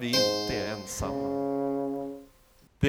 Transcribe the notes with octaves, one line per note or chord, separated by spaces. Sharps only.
G#2 C5
C#3